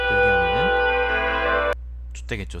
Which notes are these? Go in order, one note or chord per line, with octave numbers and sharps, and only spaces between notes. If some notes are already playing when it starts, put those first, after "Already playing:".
Already playing: G4 B4
F2
F2
F2
A3
C4
A2
C4
C5
A3 B4 D5